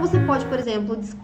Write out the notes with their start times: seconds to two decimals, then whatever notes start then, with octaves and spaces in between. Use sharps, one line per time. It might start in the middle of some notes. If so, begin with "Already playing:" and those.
Already playing: E2
0.14 A2 C#4
0.34 A#4